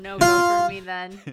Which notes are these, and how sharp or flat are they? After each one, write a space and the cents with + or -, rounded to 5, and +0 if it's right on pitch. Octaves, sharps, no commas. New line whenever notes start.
F4 +0